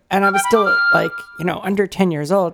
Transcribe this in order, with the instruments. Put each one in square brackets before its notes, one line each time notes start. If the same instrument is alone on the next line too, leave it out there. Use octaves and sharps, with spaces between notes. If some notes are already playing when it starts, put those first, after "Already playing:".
[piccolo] F6
G5
B5
D6
F6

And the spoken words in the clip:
And I was still like, you know, under 10 years old.